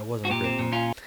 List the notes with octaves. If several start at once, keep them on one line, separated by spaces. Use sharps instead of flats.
F#4
A#2 G4
C4
A#2
C#4 F4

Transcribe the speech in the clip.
it wasn't a great run.